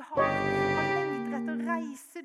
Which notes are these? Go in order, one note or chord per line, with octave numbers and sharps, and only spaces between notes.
G1 C#3 G4 C#5 D#5
A#3